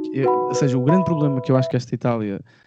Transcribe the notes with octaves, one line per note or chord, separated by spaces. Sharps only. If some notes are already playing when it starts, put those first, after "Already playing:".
Already playing: D#4 F#4
F#4 B4 F#5 B5
B4
E5 B5
B4
E5